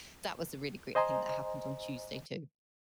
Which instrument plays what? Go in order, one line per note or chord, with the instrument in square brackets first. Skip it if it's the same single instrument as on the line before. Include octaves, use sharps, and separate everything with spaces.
[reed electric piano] C5 D#5 G#5 A#5 C6